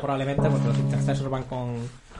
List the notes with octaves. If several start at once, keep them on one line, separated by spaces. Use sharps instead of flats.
C#3 G#3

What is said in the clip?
probablemente, porque los intercesos van con,